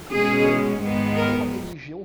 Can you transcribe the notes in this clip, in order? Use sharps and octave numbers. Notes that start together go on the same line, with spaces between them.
B2 G#3 C#4 G#4
G#2 D#3 G#3 B3
A#4